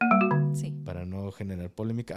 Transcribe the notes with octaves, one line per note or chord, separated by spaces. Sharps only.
A#3
G3
F#4
D3